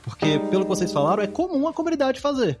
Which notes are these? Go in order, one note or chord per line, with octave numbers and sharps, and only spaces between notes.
G3 G#3 D#4